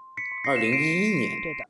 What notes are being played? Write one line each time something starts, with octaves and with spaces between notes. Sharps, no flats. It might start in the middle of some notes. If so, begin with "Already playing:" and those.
Already playing: C6
B6 C#7
C6
A#6 C7
E7
D#7
C6 C7 D7
C6